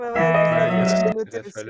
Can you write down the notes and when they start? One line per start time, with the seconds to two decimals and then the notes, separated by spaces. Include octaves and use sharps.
0.16 E3 E5
0.34 D#5
0.52 E5
0.69 F#3 E5
0.86 E5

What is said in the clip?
Ouais, ouais, c'est ça. Ouais, il y.